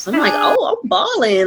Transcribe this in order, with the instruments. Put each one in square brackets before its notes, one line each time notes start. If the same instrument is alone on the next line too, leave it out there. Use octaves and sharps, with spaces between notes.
[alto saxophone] E4
[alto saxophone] D4 [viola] G#4